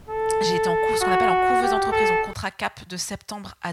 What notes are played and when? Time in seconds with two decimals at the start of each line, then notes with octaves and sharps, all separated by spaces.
0.10 A4
1.01 F#4
1.62 G4
1.92 A4